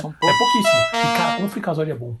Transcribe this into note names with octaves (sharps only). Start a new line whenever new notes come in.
B5
E5
A#3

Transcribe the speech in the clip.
são poucos. É pouquíssimo. E, cara, como o Freakazoid é bom.